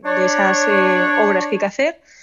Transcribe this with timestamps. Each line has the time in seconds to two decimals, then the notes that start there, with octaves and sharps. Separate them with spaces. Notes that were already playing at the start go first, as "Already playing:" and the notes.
0.05 D4 C#5